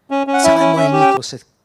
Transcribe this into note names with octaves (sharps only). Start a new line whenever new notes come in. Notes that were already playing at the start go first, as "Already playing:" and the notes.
C#4
C#4
F#5
E4 E5
C#4
C#4 E5
G4
G5